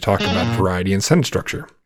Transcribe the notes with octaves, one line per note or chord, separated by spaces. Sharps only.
G#3
C#4
A3
B3
A#2